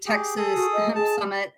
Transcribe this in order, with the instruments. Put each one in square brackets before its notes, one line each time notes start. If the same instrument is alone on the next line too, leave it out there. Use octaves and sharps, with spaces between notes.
[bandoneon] G4 G#4
G#4 A4 D#6
[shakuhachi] F#4
D#5
[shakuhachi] G#4 [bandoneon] A5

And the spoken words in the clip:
Texas Hemp Summit